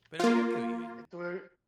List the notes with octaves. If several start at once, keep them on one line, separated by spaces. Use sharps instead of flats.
A#3 F4